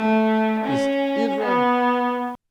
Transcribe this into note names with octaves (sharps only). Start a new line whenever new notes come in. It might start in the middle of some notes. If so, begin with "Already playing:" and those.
Already playing: A3
C#4
B3